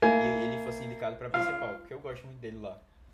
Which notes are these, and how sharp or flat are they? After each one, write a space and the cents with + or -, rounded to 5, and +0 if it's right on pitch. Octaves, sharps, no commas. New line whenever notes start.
A#3 -25 E4 -15 G#5 +20
F4 -35 F5 +0